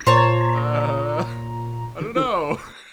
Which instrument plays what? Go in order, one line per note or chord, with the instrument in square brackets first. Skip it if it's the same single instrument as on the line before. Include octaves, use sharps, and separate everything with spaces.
[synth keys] A#2 A#5 [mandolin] C5 C#5 A5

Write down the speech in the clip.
Uh, I don't know.